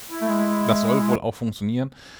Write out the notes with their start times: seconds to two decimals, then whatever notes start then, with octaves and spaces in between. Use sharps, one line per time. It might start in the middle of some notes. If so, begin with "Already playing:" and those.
0.11 E4
0.22 A3
0.29 G#3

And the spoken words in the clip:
das soll wohl auch funktionieren,